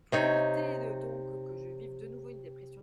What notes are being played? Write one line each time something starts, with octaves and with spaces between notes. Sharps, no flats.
C3 D#4 C#5